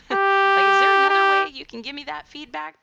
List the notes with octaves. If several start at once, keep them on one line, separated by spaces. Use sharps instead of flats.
G4
G4